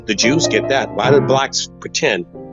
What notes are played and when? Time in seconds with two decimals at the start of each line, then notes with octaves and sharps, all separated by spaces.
0.23 A#1 A#2 F3 D5
0.44 D#5
0.64 E5
1.04 C#2 C3 F3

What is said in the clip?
The Jews get that. Why do blacks pretend